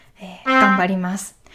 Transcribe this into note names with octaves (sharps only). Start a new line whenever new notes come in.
C4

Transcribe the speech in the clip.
えー、頑張ります。